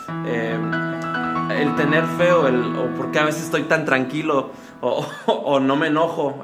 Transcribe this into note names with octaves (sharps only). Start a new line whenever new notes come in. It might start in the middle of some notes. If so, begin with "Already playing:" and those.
Already playing: E6
E3
B3
E3
E6
E4 F#6
E3
E6
B3 F#6
E6
E3 C#6
B3
E6
E3
C#6
E4 E6
E3
C#6
B3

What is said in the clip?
Eh, el tener fe o, el, o por qué a veces estoy tan tranquilo o, o- o no me enojo.